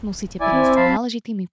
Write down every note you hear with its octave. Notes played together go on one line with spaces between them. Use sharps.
E4 D5 G#5
C4
F5 A5 B5